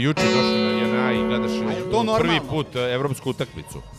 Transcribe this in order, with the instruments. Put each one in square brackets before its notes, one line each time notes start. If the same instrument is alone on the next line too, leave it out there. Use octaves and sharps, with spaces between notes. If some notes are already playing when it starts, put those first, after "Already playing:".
[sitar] F#3 [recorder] A3 [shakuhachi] B4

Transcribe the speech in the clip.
juče došao na JNA i gledaš e, prvi put e, evropsku utakmicu.